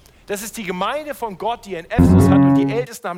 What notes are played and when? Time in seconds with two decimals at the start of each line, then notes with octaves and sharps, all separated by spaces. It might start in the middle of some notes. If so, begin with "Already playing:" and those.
1.99 F2
2.09 F#2
2.20 C#3